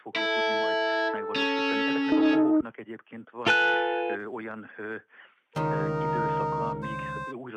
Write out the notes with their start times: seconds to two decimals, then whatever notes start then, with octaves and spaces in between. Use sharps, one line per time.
0.16 E4 A4
1.36 C#4
2.12 D#4
3.47 F4 A4 B4 G#5 F#6
5.56 C#2 D#3 D#4 A#4
6.82 C5